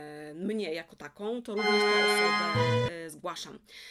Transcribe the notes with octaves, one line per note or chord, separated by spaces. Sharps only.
G#3 G#4 F#5 C6
A#2 B4